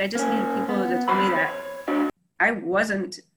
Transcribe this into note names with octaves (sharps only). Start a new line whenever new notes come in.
A#3 C#4
B3
F2 C5 B5
C#5
D4 F#4 D#5